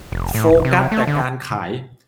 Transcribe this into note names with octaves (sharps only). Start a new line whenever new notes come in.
F1
A2
E1
C3
A3
D3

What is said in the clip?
โฟกัสแต่การขาย